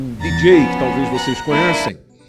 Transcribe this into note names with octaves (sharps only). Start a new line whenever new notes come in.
E2 A#5 A6
F3 B3 C#4
A#5 F#6
G#3 A#3 D4 E4